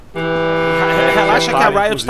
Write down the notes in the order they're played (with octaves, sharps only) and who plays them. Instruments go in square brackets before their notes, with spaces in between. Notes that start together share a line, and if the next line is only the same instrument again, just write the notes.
[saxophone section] E3 G4